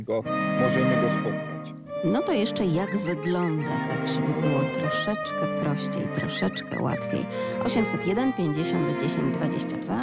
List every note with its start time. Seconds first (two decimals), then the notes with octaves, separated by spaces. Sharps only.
0.24 C3 D#3 G3 A#3 D#5
1.91 D3 G3 A#3 D5
2.74 C5
3.16 G#4
3.58 C3 D#3 A#3 A#4
4.42 C5
4.83 D#5
5.25 D3 G3 C4 D5
5.66 D5
6.08 D#5
6.92 A#2 G3 A#3 D5
7.33 C5
7.76 G#4
8.17 G4
8.59 C3 F3 A#3 F4
9.43 D#4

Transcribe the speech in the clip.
go, możemy go spotkać. No to jeszcze jak wygląda, tak żeby było troszeczkę prościej, troszeczkę łatwiej. 801 50 10 22,